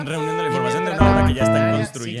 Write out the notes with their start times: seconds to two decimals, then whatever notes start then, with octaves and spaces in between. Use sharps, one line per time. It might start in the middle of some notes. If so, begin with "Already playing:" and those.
0.17 A4
1.00 F1 F#2 G3 B3
1.41 A2 E5